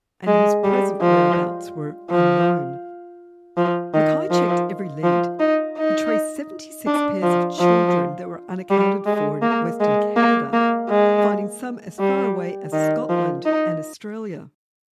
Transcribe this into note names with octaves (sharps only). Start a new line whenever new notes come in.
G#3
G3
F3
F3
F3
D#3
F3
F3
D#4
D#4
D4
F3
F3
G3
G#3
A#3
G#3
A#3
A#3
G#3
G3
D#3
F3
D#4